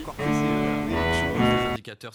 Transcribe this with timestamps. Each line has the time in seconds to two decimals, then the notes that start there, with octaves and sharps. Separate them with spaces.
0.18 D3 A3
0.90 E2 B4
1.34 D2 B2